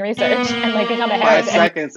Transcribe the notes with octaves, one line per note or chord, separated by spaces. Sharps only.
B3
A#3
G#3